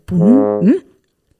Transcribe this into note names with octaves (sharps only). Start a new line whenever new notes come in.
G#2